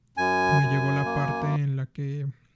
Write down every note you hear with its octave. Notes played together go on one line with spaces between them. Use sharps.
F#2 G#5
F#2
A#3